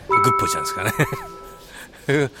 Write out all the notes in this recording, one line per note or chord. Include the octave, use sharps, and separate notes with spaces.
G4 B5 E6 C#7